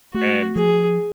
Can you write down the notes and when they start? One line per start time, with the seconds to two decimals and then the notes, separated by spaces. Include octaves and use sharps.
0.14 A3 F#4
0.56 F3 G#4